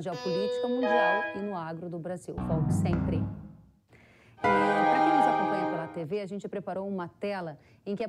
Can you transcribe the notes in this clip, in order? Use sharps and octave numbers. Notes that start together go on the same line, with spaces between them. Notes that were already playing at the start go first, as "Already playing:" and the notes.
B3
E4 D#5 G#5
B1
D3 E3
G2 D#3 F3
C#2 F#3 C4
C2 G#2
D#3 D#4 G4 G#4 B4 C5 F5 G5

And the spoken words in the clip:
geopolítica mundial e no agro do Brasil. Volte sempre. E para quem nos acompanha pela TV, a gente preparou uma tela em que é